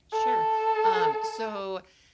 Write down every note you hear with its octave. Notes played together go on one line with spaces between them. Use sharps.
A4